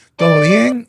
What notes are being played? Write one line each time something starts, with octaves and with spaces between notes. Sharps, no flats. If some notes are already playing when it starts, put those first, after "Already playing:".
D5